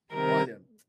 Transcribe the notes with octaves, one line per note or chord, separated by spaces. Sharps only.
C3 D#3 G3 A#4